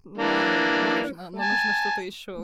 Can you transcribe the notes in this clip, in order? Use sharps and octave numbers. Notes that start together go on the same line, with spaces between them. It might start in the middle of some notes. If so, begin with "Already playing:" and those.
E3 A#3 D4
G#5 A5